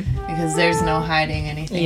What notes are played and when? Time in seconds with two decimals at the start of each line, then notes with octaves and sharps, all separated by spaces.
0.16 G4
0.54 A4